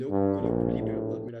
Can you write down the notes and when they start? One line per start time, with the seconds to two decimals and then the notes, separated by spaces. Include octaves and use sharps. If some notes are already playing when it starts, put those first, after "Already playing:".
0.10 G2
0.40 A#1
0.79 A2